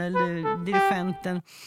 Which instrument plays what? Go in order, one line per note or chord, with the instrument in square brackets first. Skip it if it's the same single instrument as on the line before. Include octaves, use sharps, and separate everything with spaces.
[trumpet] B4
A4
G4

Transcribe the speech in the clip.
eller dirigenten